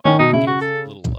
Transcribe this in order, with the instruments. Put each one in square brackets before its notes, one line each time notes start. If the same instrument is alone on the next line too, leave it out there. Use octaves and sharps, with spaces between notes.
[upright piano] D#3 [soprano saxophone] C#4
[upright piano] B2 [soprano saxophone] D#4
[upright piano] C#3 [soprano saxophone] E4
[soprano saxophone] F#4
A4